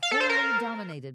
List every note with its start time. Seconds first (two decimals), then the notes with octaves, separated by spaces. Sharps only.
0.03 F5
0.11 A4
0.20 C5
0.29 A#4